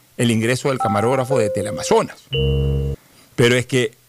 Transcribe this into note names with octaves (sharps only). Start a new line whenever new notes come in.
G5 E6
C5
C#2 A#4 F7 F#7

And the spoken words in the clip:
el ingreso del camarógrafo de Teleamazonas. Pero es que